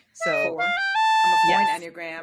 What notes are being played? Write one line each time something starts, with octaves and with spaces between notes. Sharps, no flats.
E5
D#5
F5
G5
A5